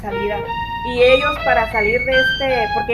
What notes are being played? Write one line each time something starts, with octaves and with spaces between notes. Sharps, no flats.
A#4
A#5
D#6
E5
C#7
G6
G#5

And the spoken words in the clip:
salida. Y ellos para salir de este, porque